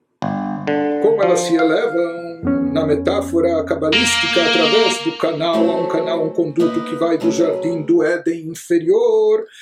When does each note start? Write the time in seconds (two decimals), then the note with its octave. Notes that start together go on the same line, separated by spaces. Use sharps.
0.22 G1
0.67 D3
1.23 F3
1.59 F5
2.43 F2 B3 C#4
3.93 A#3
5.53 F#3 A3 C4 C#4 E4 A4
6.59 A#3 B3 D#4 E4 B4
7.20 F#3 A3 C#4 G#4 A#4 B4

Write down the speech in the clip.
Como elas se elevam na metáfora cabalística através do canal, a um canal, um conduto que vai do jardim do Éden inferior